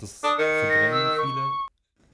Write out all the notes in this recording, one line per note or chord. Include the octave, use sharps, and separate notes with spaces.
D4 D#6
D#3 C#7
A#6
E6
C#6